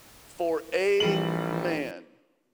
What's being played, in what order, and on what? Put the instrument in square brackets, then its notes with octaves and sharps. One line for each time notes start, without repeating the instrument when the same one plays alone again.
[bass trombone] A#1 [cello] E3 [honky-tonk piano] G3 F#7